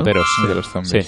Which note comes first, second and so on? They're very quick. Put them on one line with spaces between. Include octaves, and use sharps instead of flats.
C6 F6 E6 D6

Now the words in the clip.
moteros. Sí. De los zombies.